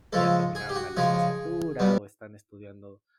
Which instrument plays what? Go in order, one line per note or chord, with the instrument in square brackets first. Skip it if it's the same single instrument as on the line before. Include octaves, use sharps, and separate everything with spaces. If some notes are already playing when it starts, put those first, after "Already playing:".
[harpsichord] C#3 F3 G#3 A4
G#4
G4
F#4
C#3 F3 G#3 G#4
B2 G3 B3